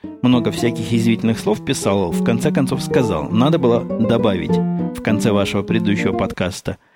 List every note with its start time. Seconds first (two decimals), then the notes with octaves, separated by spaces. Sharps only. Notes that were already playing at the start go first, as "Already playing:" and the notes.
0.04 A3 D#4
0.33 E3 E4
0.57 F4
0.62 A#3 E4
0.92 F#3 F#4
1.23 G#3
1.51 E3
1.81 A3 G#4
2.11 F#3 G#4
2.41 F#3
2.71 D#3
2.91 A#4
3.00 A3 A4
3.30 F3
3.61 B3
3.75 C5
3.89 G3 C#5
4.04 C5
4.19 A#3 B4
4.49 F3 A4
4.79 B3 D#4
5.08 G3 D4
5.38 G#3
5.68 F3
5.97 A#3 D4
6.13 F4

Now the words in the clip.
много всяких язвительных слов писал, в конце концов сказал, надо было добавить в конце вашего предыдущего подкаста.